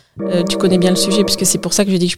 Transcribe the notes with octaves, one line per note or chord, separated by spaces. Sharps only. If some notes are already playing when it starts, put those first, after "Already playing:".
G3 E4 A#4 C#5 D5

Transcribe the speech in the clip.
euh, tu connais bien le sujet, puisque c'est pour ça que j'ai dit que je